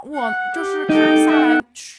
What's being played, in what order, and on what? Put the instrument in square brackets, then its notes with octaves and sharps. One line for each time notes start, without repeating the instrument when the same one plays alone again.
[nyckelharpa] F#5
G4
[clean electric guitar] D#4 [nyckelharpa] A4 G5
[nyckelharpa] E5 F#5